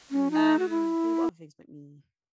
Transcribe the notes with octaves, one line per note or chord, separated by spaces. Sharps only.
C#4
D#4
F#4
E4